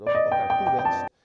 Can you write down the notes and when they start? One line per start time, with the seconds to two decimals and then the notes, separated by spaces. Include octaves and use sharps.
0.06 D5
0.15 D#5
0.32 G5
0.50 G5
0.67 G5
0.79 G5
0.85 A5